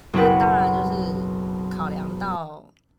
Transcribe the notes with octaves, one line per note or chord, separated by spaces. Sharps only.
F#1 B1 C4 B4 F#5